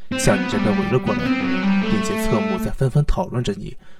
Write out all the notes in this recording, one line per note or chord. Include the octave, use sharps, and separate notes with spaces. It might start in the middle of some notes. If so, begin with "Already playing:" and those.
C4
A3
B3
A3
G3
B3
B3
C4
G3
F#3
G3
A3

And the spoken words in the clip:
向你这边围了过来，并且侧目在纷纷讨论着你